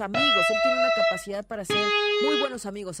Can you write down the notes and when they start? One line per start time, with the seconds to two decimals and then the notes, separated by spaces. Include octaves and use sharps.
0.15 E5
1.70 G#4